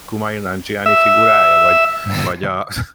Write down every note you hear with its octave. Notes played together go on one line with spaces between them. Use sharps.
E5